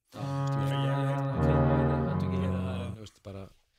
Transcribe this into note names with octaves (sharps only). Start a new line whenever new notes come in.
C#3
D#2 C#3
F#2